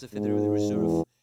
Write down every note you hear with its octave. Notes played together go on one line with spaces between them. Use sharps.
G#2
E2